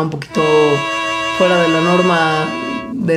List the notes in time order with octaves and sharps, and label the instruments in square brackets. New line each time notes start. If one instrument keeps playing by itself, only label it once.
[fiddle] E4 C#5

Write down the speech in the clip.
un poquito fuera de la norma de